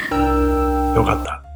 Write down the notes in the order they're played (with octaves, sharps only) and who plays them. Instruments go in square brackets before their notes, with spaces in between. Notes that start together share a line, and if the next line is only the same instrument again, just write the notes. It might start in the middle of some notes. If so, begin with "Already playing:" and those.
[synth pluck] C2 D4 A#4 G5 E6